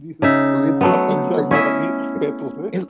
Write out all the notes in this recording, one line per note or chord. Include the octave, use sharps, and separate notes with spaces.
C#3 D#4 E5
F#3 A3 B3
C#4 E4 D#5 E5